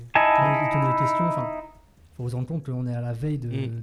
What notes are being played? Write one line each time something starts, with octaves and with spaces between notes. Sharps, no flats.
D#4 E4 D#5 G#5 A5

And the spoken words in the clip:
Il tenait les questions. Enfin, faut vous rendre compte qu'on est à la veille hmm.